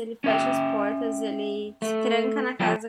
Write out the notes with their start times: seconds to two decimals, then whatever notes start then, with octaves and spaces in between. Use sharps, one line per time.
0.24 C#4 E5 G5
1.82 A3
2.60 F2 G3 F4 A4 C#5 G5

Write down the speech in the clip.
ele fecha as portas, ele se tranca na casa